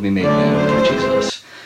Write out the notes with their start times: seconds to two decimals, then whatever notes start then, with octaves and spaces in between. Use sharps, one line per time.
0.23 D3 F#3 A3 C#4 D5
0.55 C5
0.85 E3 G#3 C4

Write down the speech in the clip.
be made new through Jesus.